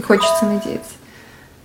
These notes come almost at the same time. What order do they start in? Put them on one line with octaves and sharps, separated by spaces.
D#6 B5 E5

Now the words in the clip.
хочется надеяться.